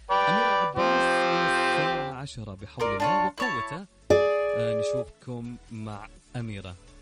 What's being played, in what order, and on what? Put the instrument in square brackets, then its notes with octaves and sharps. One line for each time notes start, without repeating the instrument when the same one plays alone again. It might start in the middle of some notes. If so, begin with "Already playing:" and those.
[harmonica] B4 D5 G5
F3 C4 G4
[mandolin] F4 A#4 D5
D4 F4 C#5
E4 C#5 A5
[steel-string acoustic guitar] G#4 D5